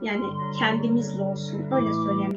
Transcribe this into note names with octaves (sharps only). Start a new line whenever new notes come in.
G2 D3 G3 C6
A2 E3 A3 E4 D6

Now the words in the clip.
Yani kendimizle olsun. Öyle söyleyeyim.